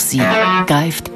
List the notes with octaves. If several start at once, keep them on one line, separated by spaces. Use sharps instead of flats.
F#2
A3
F#3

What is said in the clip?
sie greift